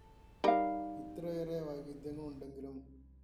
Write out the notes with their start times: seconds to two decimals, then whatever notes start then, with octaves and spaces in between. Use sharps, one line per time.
0.44 G3 D#4 A#4 F5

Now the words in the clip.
ഇത്രയേറെ വൈവിധ്യങ്ങളുണ്ടെങ്കിലും